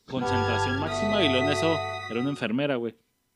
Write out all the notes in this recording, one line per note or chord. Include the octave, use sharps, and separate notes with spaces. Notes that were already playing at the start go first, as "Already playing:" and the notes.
G1 B3 G4 A5 F6 G#6
A3 F#4 D#6 B6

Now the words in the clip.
Concentración máxima. Y luego en eso era una enfermera, güey.